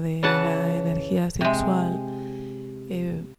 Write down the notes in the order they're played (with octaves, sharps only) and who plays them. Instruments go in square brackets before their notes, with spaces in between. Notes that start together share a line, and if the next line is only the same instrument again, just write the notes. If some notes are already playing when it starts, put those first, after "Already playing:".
[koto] C#3 E3 F#5 A5
[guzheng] C3 G#3